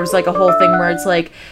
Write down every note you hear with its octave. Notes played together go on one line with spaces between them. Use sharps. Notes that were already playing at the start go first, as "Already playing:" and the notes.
Already playing: C5 D5 C6
A4
D4 D5 D6
E5 E6
D4 E5 E6
F#5 F#6
D5